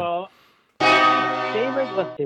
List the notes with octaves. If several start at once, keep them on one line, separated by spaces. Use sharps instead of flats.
B2 D#4 F#4